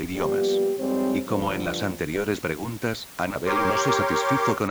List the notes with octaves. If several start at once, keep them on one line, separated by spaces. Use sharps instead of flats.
F3 G3 A#3 B3 G4
F2 G#2 G3 G#3 C4 C#5
G2 D3 F3
G4 A#4 C#5 C6 D6